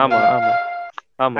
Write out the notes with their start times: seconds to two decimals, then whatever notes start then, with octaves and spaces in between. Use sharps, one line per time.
0.11 F5
0.43 F5